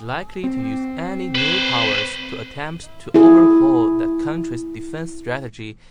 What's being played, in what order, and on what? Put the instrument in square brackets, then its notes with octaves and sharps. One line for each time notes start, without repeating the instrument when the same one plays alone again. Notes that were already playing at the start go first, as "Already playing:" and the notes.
[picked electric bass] C4
[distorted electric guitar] B4 C5
[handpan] E4 G#4